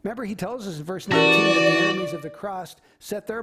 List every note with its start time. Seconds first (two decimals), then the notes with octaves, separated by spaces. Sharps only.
1.12 E3 C#4 F#4 G4 A#4 D5